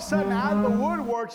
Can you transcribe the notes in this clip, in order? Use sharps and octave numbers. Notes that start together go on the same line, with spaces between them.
G3
G#3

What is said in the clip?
sudden, out of the woodworks,